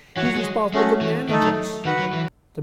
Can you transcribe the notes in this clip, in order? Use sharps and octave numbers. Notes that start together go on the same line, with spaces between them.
E3 F#4 C#5 F#5
F#3
G#3
G#3 A3 C#4 F#4
E3
D#3 A3 D#4 A4
F#3
D#3 F#4 B4 F#5
F#3
E3